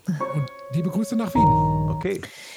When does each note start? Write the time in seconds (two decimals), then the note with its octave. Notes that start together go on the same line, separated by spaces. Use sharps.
0.20 C#5
1.35 A#1 G2 D#3 A#5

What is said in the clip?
Und liebe Grüße nach Wien. Okay.